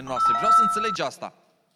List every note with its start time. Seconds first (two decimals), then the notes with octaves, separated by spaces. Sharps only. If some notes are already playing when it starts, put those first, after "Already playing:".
0.07 C#6
0.16 E6
0.26 A#5
0.35 F5
0.44 E6